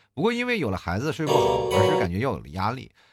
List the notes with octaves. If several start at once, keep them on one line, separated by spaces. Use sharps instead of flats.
B2 G3 A3 A#3
A#2 F#3 B4 F#5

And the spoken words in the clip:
不过因为有了孩子睡不好，而是感觉要有了压力，